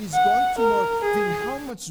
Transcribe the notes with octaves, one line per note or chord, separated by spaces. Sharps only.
F#5
A#4
G#4